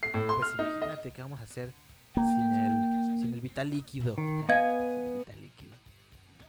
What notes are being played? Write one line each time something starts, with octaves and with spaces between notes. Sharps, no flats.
C7
A2
C6
F6
D#4
D#5
A#3 G5
D#3
B3 D#5 F5 G#5 G#6